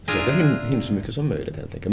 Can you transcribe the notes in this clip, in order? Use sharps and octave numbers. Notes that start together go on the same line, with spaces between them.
D4 F4 G#4 E5 A#5